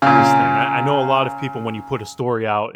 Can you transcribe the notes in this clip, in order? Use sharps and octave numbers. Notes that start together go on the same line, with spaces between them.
A#2 C#3 G#5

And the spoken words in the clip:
This thing, I, I, know a lot of people when you put a story out